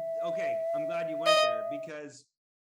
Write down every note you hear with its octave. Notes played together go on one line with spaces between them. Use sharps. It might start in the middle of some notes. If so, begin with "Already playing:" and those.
Already playing: E5
D#5